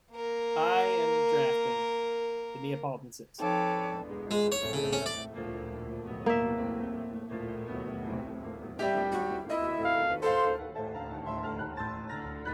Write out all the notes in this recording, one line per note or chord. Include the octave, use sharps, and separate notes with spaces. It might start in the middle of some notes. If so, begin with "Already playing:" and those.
A#3 A#4
F3 C4 D#4 A4 B4 C#5 D6
G#3
C#5
C#3
C#4
D5
A#3 E5
G3 G4 E5
F#4
E4 D#5 E5
F5
A4 C5 F5 C6